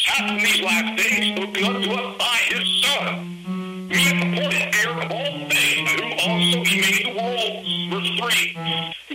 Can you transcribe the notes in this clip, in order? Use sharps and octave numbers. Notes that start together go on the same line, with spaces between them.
G#3
A3
G#3
G3
F#3
F3
F#3
F3
E3
D3
D#3
F3
G3
F#3
F3
E3